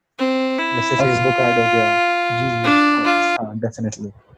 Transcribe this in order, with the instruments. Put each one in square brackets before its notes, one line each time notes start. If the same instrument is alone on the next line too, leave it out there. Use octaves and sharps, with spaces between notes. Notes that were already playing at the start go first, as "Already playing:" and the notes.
[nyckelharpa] C4
E4
F4
D4
F4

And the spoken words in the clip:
जैसे फेसबुक ऐड हो गया। जी जी। हाँ डेफिनेटली